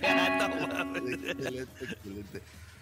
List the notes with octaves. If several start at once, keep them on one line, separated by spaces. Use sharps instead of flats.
C4 C#4 F#4 C#5 E5 G#5